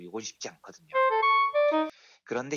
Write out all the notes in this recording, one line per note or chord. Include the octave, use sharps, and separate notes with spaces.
C5
A4
C#6
D5
D#4